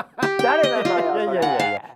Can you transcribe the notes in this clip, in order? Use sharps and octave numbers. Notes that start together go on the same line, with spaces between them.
G4
G5
D#5
F4
F#5
F5